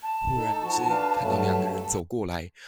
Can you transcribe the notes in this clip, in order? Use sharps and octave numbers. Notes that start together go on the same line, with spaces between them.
A5
D#4 A4
F3 F#4
D4 B4 F5
G2 F#3 A3
A4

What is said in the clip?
忽然间看到两个人走过来，